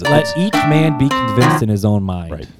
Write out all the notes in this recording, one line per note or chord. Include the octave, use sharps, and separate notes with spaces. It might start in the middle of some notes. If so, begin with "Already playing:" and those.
D5 A#5
A3 D4 E5 G5
C4
B2 D#3 F3 F#3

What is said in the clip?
Let It's- each man be convinced in his own mind Right.